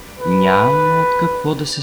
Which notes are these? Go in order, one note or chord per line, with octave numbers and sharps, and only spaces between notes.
B4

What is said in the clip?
Няма от какво да се